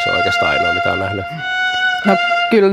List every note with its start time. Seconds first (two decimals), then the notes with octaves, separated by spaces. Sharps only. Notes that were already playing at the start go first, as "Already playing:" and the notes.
Already playing: F5
1.40 F#5
2.04 F5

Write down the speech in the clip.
se on oikeastaan ainoa, mitä on nähnyt. No kyllä